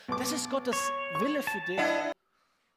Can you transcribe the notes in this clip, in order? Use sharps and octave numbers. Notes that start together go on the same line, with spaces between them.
B1 D6
C#5
C#6
A5
D4 E4 D#5 F#5